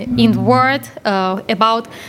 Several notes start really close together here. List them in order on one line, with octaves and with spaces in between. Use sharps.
B3 A#3 A#2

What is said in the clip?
in the world, uh, about